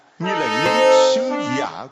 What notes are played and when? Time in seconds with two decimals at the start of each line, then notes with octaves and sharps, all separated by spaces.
0.23 D#4 A4
0.65 C4
1.29 D4